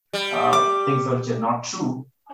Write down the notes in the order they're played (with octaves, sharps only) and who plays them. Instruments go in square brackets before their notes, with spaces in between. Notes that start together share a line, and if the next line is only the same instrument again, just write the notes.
[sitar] G3
[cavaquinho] D6